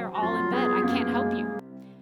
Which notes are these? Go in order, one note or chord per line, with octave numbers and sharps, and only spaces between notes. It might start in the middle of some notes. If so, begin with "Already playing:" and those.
Already playing: F#3
F#4
F2 F4
B3 G#4
F#2 A#3
G#3 A#3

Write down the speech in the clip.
are all in bed. I can't help you.